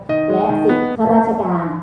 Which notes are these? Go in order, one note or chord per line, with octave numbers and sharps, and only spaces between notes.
D#3 D#5
G#3
D#3
B3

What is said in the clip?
และสิทธิ์ข้าราชการ